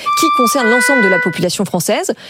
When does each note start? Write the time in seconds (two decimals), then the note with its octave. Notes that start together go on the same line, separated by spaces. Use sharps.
0.06 D6
0.61 B4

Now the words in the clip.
qui concerne l'ensemble de la population l'aviation française,